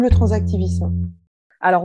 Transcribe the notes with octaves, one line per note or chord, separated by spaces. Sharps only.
F2